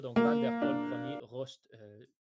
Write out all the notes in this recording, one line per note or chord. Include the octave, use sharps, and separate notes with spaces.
A#3
D4